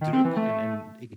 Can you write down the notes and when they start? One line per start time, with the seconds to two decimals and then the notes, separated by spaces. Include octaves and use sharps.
0.01 D#3
0.13 C4
0.25 E3
0.37 A3